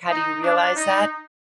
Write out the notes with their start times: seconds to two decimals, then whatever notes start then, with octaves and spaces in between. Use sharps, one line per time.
0.09 D#4
0.43 D4
0.76 D#4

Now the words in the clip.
How do you realize that?